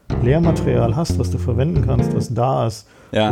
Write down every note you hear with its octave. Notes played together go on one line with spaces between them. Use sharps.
D1 C2
B1 G2 D#3 F3
F2
C#2 G#2
D3 F3 G#3 A#3